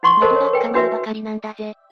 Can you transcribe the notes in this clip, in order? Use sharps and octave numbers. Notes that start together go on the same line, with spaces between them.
D#4 F#5 C6 C#6
A4 A#4 C5 D#5 A5
C#5
B4 G5 G#5
D4 F#4 B4 E5